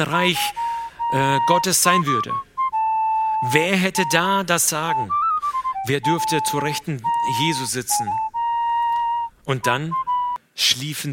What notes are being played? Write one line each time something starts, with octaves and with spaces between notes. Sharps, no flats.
B5
G#5
A#5
A#5
C6
D6
C#6
C6
A5
A5
A#5
B5
A5
D6
E6
D#6
D6
C6
C6
G5
A5
A5
A#5
G#5
G#5
A5
A#5
B5
C6
B5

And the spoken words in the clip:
Reich äh, Gottes sein würde. Wer hätte da das Sagen? Wer dürfte zu Rechten Jesu sitzen? Und dann schliefen